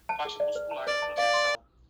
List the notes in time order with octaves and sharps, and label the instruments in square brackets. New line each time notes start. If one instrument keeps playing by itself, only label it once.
[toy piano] A5
G#4
D5
B4
A5
[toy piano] B4 [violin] D5
[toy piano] A5
[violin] D5 [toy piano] F5
[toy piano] C6